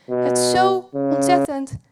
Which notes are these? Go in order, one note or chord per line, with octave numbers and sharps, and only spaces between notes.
B2
C#3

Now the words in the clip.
het zo ontzettend